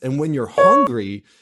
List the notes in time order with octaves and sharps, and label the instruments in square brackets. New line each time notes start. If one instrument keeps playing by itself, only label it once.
[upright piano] C#5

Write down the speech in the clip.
And when you're hungry,